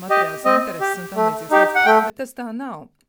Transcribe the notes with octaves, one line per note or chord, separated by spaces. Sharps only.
G4 D#5
C4 D#5
G4
A3
D#4 G4
F#5
A3 G5